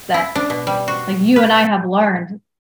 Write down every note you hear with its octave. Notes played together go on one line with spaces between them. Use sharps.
E4
D4
B2
G3
F#4
B4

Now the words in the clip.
that like you and I have learned